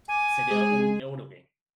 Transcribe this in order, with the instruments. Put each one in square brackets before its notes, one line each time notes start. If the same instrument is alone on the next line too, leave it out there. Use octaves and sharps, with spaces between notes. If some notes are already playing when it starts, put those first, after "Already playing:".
[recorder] G#5 [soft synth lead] D6
[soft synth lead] G#3 [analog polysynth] G#4